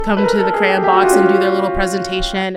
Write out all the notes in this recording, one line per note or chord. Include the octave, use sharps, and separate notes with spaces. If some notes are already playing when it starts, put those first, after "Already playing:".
Already playing: A4
B4
A#4
A4
G#4
G4
G4
F#4
F4
C#4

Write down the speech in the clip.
come to the crayon box and do their little presentation,